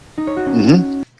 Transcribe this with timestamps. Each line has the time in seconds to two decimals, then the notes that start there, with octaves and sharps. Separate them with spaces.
0.18 D#4
0.27 C#5
0.37 F#4
0.46 C#4